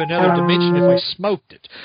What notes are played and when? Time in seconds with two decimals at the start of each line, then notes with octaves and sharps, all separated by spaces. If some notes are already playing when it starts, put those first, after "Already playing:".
Already playing: G#5
0.18 F#3
0.27 F3
0.72 C#5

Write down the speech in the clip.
another dimension if I smoked it.